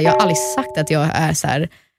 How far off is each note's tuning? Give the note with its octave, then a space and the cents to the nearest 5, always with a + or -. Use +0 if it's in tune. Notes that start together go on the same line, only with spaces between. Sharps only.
F#4 +40 D#5 -20 A5 -20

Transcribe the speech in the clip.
Jag har aldrig sagt att jag är så här